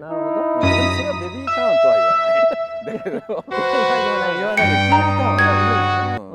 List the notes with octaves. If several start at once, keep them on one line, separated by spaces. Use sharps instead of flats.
D#4 E4
F#2 A#5 D#6 B6
E5
F#4 B4 C5
G2 G5 C#7
A#5 D#6
F#4 G#6